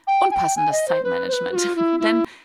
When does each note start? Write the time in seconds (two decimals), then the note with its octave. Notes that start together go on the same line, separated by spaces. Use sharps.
0.07 G5
0.31 G#5
0.35 G5
0.56 G#5
0.72 D#5
0.88 C5
1.04 B4
1.28 C5
1.33 B4
1.52 F#4
1.56 F4
1.76 E4
2.00 E4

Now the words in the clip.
unpassendes Zeitmanagement. Denn